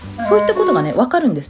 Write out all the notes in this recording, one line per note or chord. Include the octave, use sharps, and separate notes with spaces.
A#3
G#3
F#4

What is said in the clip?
そういったことがね分かるんです。